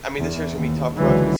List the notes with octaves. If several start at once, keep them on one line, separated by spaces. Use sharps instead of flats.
E2
D#2
C#2 D3 E3 F#3